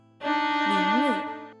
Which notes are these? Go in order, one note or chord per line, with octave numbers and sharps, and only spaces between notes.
D4 D#4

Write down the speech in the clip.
名位。”